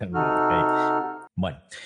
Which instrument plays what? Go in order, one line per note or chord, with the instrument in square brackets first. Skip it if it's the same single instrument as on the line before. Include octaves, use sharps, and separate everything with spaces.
[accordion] C3 D#4 F#4 A4 F6